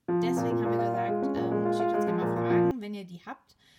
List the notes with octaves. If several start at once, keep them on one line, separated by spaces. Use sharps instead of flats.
F3
C3
A#2
A#2
A#2
F4
F4
G#3
C#4
A#2
G#3
F4
F4
G#3
F3
A#2
A#2
F3